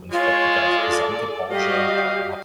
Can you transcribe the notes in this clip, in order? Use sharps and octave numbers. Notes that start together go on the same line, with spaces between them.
G#3 F4 C#5
A4 D5
G3 F#4 G4 D#5 F5